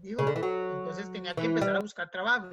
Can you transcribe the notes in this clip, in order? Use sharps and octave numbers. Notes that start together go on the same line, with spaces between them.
C#3
D3
E3
F#3
E3
G3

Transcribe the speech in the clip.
digo, entonces tenía que empezar a buscar trabajo.